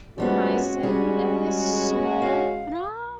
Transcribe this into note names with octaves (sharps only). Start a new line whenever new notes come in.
F3 G3 G#3 B3 C#4 F#4
G3 G#4
F5